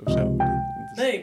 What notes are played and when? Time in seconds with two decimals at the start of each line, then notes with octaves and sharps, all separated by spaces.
0.07 C#2 C3 F3 D#5
0.40 G5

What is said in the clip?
of zo. Dat, dat is, nee,